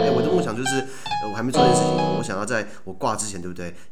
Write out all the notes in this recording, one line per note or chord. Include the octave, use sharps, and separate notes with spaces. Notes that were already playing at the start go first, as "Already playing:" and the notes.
Already playing: A2 F3 A#3
G5
A5
G#5
D#3 F#3 B3
G#5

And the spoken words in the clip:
哎，我的梦想就是，我还没做这件事情，我想要在我挂之前，对不对？